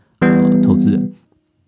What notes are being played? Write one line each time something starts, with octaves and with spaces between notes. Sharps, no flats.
E3 G3 B3